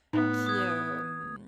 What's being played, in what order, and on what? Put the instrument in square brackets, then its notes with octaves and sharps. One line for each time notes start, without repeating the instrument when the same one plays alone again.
[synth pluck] A2 [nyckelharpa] B3 [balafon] D#4
[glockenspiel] D#6 G#6